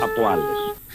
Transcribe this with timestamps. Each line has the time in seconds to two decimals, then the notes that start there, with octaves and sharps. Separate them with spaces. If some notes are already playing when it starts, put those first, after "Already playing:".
Already playing: A4
0.28 G#4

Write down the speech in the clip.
από άλλες.